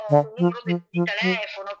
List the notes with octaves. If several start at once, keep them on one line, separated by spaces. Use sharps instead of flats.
D3
F3
F3
F3
F#3